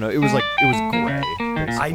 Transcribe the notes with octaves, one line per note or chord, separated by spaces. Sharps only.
G#3
D5
G5
A3
A#3
C#3
B5
A#3
D#3
A#2